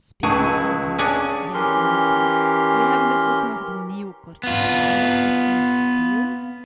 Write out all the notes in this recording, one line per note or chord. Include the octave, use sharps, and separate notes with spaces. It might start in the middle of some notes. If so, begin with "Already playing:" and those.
C#2 G#4 A5 C#6
C#4 D4 G#4
E3 C#4 G4 A#4 C6
B3 F4